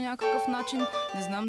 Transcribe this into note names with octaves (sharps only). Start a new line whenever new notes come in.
A4 C#5 G5
B4 C6
D5 F5
D5
G4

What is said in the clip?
някакъв начин. Не знам